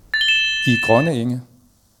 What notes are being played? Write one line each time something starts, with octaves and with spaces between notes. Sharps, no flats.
A6
G7
E7